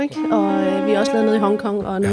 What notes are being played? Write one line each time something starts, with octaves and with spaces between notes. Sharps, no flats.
D#4
C#4